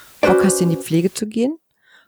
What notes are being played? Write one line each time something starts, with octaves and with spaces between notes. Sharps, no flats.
C#4 F#4 B4 C5 D5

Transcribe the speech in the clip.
Bock hast, in die Pflege zu gehen.